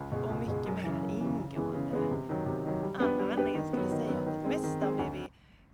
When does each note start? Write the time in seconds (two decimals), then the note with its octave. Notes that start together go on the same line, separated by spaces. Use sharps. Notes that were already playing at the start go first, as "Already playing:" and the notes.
Already playing: C#2
0.12 B2 G#3
0.30 C#2
0.48 B2 G#3
0.66 F#2
0.84 C#3 E3
1.02 F#2
1.20 C#3 E3
1.38 C#3
1.56 E3 G#3 B3
1.74 C#3
1.93 E3 G#3 B3
2.11 C3
2.29 D#3 F#3
2.46 C3
2.65 D#3 F#3
2.83 G3
3.00 B3 D4 G4 B4
3.19 G3
3.36 B3 D4 G4 B4
3.55 D#3
3.73 F#3 B3
3.91 D#3
4.08 F#3 B3
4.26 D#3
4.45 G#3 C4
4.63 D#3
4.81 G#3 C4
4.99 D2